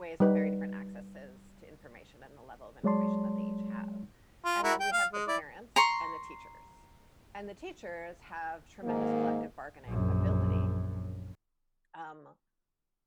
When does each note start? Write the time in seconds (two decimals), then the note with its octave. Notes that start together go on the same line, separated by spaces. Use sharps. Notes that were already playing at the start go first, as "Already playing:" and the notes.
0.20 G3 D#4 B4
2.84 F#3 G#3 C#5 D5 A5 C6
4.44 F4
4.63 E4 F#4 A#4
4.80 G5
4.92 F5
5.12 G#3
5.28 E4 D5
5.76 A#5 C6 C#6
8.84 G#2 D#3 A#3
9.87 A#1 F#2